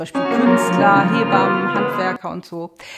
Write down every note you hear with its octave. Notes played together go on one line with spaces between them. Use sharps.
C#4 D#4
F#4
A#3
G#4
F#3 F4
F#3
F3
C#3
D#3
C#3
F3
A#3
B3
G#3 B3
G#3